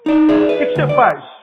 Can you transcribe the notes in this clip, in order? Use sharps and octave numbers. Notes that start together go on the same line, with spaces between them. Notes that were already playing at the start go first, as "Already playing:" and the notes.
D#4 D5
G#4 D5 E5
B4
D2
D5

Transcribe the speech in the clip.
o que, que você faz?